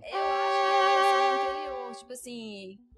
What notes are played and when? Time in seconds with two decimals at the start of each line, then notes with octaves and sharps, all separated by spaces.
0.13 G4 C#5